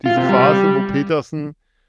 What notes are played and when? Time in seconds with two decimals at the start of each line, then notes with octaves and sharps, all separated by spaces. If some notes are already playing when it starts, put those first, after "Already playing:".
0.06 F4
0.17 C3
0.29 G3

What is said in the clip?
Diese Phase, wo Petersen